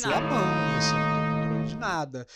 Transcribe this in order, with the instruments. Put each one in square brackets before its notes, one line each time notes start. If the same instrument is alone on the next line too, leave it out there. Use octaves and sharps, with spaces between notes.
[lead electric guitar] D#2 A2 [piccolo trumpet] D#4